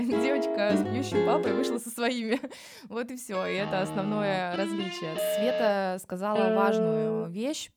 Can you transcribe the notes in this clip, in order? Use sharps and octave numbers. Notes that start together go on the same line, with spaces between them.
A#3 C#4 E4 G#4
G3 A3 D4 D#4 F#4
G#2 F#4
F3 C#4 D4 G#4
C4 F4 G4 G#4 A#4 D5
C#5
D#2
E4
F4
A4 D#5
A3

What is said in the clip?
девочка с пьющим папой вышла со своими. вот и все, и это основное различие. Света сказала важную вещь